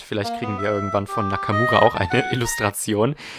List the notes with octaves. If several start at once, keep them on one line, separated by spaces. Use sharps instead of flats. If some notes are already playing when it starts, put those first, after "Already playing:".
A#3
B3
E5
G4
D#5
A5
F#5
A#5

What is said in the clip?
Vielleicht kriegen wir irgendwann von Nakamura auch eine Illustration.